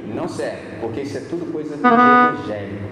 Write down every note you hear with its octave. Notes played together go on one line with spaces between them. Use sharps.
B3
A#3
B3